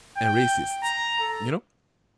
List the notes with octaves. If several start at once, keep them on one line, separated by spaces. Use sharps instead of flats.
G5
A#5
A4